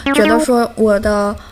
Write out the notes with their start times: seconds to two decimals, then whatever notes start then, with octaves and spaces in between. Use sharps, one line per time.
0.06 C#4
0.15 D4
0.25 D#4